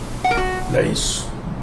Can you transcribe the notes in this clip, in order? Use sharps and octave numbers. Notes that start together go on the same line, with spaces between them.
F#5
A#4
F#4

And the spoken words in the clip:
É isso.